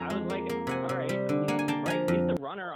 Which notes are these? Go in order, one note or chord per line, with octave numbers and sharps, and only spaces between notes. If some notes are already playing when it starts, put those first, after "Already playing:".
Already playing: F2 G#5 A#5
G#3
A#3
A#3
C3 F#5 G#5
C3
G3
D3
A#3 F#5 G#5
G#5
A#3 G5 A5
F3 G#5 A#5
F2